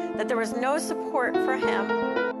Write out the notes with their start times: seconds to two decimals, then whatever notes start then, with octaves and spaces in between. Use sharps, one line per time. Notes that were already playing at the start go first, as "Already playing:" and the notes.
Already playing: F4
1.34 F#4
1.62 A#4
1.89 A#4
2.16 B4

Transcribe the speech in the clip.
that there was no support for him.